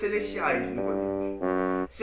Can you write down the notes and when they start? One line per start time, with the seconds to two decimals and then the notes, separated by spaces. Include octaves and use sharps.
0.13 G2
0.45 F#2
0.77 G2
1.41 F#2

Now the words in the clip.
celestiais, Nicodemos? Se